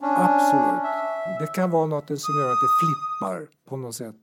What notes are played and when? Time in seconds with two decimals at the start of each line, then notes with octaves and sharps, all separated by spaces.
0.01 C#4 D4
0.84 E5
2.24 D#6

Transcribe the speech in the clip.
Absolut. Det kan vara något som gör att det flippar på något sätt.